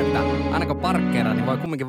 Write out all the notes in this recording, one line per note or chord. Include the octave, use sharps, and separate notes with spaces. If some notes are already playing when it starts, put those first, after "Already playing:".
Already playing: E2 D3 G#3 C#4 G#4
D3 F#3 B3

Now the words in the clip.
että aina kun parkkeeraa, niin voi kumminkin